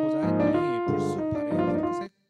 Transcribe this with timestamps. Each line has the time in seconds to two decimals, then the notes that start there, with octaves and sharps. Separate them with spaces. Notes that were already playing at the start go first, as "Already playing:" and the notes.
Already playing: D#4
0.22 G#2 F3 A#3
0.40 D4
0.47 D#4
0.54 F4
0.86 G2 D3 G#3
1.18 D#4
1.35 D4
1.51 G2 F3 A#3 D#4
1.59 F4
1.67 D4
1.75 D#4
1.83 F4